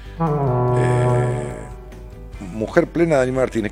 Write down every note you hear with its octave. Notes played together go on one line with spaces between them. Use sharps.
E3
D3
C#3
B2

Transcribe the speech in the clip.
Eh, Mujer Plena Dani Martínez.